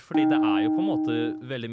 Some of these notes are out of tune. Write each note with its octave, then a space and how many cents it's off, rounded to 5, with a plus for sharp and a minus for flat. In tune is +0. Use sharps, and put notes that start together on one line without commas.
D#4 +0 G5 +0